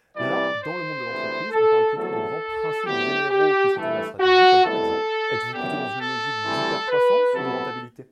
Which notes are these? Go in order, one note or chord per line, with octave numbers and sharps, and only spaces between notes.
C3 E3 G3 D5
C5
D2 C3 E3 B3
A4
E2 C3 F#3 A3 A4
D2 C3 F#3 B3 E4 G4
G4
G2 E3 A3 E4
F#4
C2 B2 A3 E4 A4
F#2 E3 B3 D4 G4
A4
D2 C3 E3 G3 C4
B4
C3 F#3 B3 E4 A4